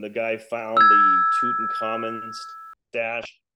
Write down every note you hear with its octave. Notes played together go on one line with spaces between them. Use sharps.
E6 G#6